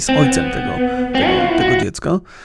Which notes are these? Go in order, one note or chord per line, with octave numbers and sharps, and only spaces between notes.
C4
B3
C4
F#4
F4
E4
F#4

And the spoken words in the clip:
z ojcem tego, tego, tego dziecka,